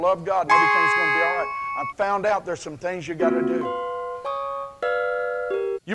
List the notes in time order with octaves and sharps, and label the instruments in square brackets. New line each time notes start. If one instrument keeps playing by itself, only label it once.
[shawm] G#4 [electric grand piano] G#5 C6 [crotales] C#6 C#7
[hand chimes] A#3 C4 F4 F#4
B4 F5 C6
C#5 G#5 C#6 D#6
B4 D5 F5 E6 F6
G4 A#4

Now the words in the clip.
love God, and everything's going to be all right. I found out there's some things you got to do. You